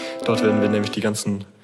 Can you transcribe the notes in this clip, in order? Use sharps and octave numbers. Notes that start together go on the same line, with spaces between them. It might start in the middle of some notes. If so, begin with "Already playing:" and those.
Already playing: C4 E4
C4 E4
B3 D4
C4 E4
D4 F#4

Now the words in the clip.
Dort werden wir nämlich die ganzen